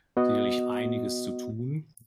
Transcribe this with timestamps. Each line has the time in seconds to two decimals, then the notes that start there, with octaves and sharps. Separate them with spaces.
0.17 B3 F#4 D#5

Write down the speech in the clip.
sicherlich einiges zu tun.